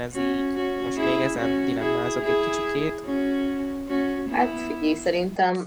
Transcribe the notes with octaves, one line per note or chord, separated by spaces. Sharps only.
C#4 F#4
C#4 F#4
E4 G#4
C#4 F#4
E4 G#4
E4 G#4
C#4 F#4
C#4 F#4
B3 E4